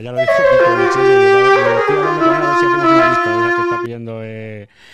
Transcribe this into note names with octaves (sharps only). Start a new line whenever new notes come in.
E5
C#5
C5
F4
G4
F4
G4
C#5
A#4
G#4
G4
F4
E4
F4
F4
F4
E4
F4